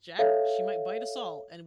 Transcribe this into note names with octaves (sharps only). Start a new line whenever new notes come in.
A4 C#5 E5 F5